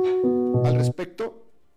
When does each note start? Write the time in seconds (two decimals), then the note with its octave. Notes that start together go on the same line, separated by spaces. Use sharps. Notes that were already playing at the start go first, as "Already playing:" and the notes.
Already playing: F#4
0.24 B3
0.54 B2